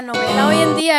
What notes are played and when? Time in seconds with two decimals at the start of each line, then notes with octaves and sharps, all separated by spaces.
0.14 F#4 B4 F#5
0.27 F3 G#3 C4
0.50 B2 G4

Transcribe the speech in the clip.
novela hoy en día